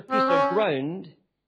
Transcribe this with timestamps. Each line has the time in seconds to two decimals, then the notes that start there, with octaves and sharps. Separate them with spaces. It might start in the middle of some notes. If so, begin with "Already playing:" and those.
0.11 C4
0.29 C#4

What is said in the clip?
piece of ground